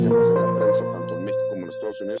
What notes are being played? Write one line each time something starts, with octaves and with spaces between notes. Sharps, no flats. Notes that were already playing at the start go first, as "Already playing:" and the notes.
Already playing: A#2 F3 A#3
A#4
C5
C5